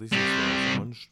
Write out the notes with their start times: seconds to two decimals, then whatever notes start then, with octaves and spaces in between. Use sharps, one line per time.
0.12 C3 G3